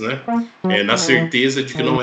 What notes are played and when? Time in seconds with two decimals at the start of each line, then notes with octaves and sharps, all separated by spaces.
0.28 A#3
0.64 F#3
0.92 F#3
1.02 E3
1.75 D#3